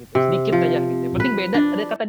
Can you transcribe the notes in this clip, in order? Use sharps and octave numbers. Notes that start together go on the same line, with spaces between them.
C3
F3
B4
D4